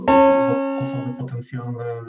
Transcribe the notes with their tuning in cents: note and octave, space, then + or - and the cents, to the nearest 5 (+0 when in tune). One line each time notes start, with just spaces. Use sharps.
C#4 -25 A5 +30